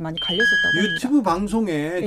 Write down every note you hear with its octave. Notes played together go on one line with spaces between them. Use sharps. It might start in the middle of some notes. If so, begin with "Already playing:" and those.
G7
F#7
G#6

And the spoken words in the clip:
많이 갈렸었다고 합니다. 유튜브 방송에 네.